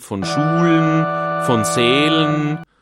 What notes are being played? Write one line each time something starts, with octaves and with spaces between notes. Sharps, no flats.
E3 D5 F#5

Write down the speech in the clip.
von Schulen, von Sälen